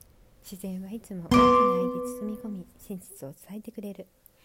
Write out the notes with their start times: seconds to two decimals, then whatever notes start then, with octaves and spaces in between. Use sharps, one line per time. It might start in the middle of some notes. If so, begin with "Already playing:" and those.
1.31 B3 C6 D6